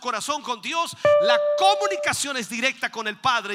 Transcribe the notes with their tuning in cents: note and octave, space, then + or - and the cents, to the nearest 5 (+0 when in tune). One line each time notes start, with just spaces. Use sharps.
D5 +5